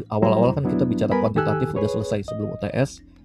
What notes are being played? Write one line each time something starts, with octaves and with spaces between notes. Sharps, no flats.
F#3 G3 E4 C5 A#5
F#3 B3 D4 E4
G3 B3 A#4 B4 G#5 B5
D#3 G4 A4 G#5 E6 F#6
G#4 B4 C#5
D#5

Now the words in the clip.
awal-awal kan kita bicara kuantitatif udah selesai sebelum UTS.